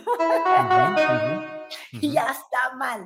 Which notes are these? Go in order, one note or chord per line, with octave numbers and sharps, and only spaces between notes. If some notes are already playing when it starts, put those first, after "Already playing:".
E4
F#4
F#4
D#4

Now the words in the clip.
Uh -huh, uh -huh, y hasta mal.